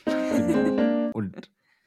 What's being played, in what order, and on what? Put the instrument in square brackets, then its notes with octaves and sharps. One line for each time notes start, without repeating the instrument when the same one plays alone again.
[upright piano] C4 D#4
A#3 D4
G#3 C4
A#3 D4